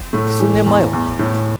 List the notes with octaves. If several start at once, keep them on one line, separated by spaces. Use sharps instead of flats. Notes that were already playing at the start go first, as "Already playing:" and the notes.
A2 A3
E3
E2
E2
A2